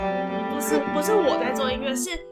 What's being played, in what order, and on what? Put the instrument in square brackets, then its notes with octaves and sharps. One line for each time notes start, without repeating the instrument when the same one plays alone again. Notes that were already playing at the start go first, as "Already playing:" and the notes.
Already playing: [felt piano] F#3 [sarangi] G3
[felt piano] C4
[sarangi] G3 [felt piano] A3
[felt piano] A3
G2
F#3
E4
E4
A3
A3
B3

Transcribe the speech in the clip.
不是不是我在做音乐，是